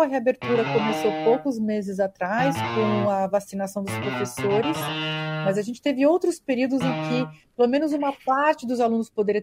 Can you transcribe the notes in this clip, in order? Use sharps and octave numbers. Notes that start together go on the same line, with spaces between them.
B2
C3
C#3
D3
D#3
E3
A2
A#2
A2
C3
B2
C3
C#3
D3
D#3
D3
D#3
E3
D#3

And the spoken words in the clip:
A reabertura começou poucos meses atrás, com a vacinação dos professores, mas a gente teve outros períodos em que, pelo menos uma parte dos alunos poderia